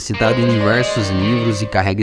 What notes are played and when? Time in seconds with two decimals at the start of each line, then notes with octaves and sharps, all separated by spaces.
0.14 A#3
0.24 G#3 C5
0.43 C5
0.49 G#3
0.61 D5
0.73 G#3
0.79 D#5
0.98 D#3
1.22 D#3